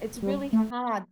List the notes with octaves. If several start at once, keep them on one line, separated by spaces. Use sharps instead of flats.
G3
A3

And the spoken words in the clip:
it's really hard